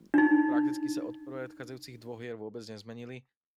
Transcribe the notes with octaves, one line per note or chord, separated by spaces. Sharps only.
D4 D#4